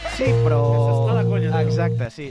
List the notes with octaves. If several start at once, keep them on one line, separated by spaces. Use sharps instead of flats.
C5
A#2 A#4
A#2
A4
F3 A#4
A#2 A#4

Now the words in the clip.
Sí, però... Que s'està de conya, tio. Exacte, sí.